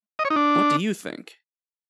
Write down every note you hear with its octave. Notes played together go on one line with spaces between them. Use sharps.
D#5
C#5
D#4
D4